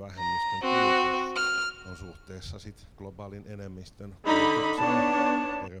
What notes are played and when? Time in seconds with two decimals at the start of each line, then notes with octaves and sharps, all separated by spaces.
0.17 A#5
0.62 C4 F#4
1.36 F6
4.26 D3 D#4 B5
4.78 B3 D4 C#5 A5